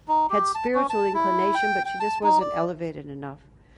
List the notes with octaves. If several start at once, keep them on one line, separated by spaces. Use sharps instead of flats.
D#4
G4
A5
C#4
A5
E4
G5
G5
A5
D#4
D5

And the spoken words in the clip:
had spiritual inclination, but she just wasn't elevated enough.